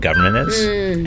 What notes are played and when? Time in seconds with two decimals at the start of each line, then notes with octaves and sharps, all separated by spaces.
0.13 G6
0.20 E6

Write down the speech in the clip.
government is, mm.